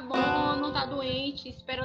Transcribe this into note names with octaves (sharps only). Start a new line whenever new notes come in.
B3 C4 F#4